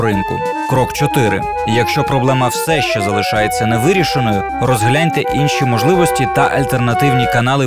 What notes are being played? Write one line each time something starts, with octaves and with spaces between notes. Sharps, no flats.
G#5
D#4 A5
G#4
B4
D#4
D#4
G#4
B4 G#5
D#4
D#4
G#4 G#5
B4
D#4
F4
A#4
C#5
F4 A5
F4
A#4
C#5 G#5
F4 F#5
E5
F4 F5
A#4 F#5
C#5
F4
B4
E4
G4
C#4 G5
B4
E4
G4
C#4
B4 G5
E4 G#5
G4 G#5
G5
C#4
B4 G5
B4
F#4
F#4
B4
B4
F#4
F#4
B4
B4
F#4
F#4
F#4 F#5
A#4
C#5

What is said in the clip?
ринку. Крок 4. Якщо проблема все ще залишається невирішеною, розгляньте інші можливості та альтернативні канали